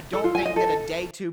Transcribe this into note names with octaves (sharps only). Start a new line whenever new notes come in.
A4
F4
G#5
D#5
A4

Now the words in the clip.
don't think that a day two